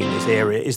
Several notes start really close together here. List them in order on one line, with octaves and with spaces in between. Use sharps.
C4 G3 F3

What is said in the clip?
in this area is